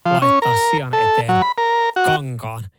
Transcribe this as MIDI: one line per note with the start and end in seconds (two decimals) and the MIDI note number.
0.06 0.18 53
0.22 0.39 61
0.42 0.77 70
0.93 1.21 69
1.29 1.42 54
1.42 1.52 83
1.58 1.90 70
1.96 2.16 66